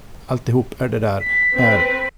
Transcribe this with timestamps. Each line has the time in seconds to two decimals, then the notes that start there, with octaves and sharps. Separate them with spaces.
1.20 B6
1.56 C4 B4